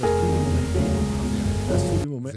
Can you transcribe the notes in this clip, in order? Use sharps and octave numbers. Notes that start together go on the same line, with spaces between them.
F1 G#4 A#4
E2 C3 D#3
E1
D2 C#3 F#3
C#2
B2 G#3
G1
F#2 C#3 F3